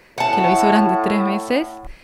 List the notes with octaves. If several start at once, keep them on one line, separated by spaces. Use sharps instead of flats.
A2 F#5 A5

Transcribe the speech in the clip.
que lo hizo durante tres meses,